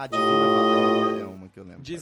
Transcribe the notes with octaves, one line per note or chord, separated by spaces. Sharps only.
A2 F4 G4 D#5